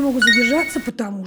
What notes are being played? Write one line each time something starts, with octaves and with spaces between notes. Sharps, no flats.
F#6
A#6
C#7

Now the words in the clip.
могут задержаться, потому